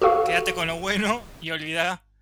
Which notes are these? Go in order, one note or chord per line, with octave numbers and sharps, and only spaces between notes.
F#4 G4 A4 F5 C#6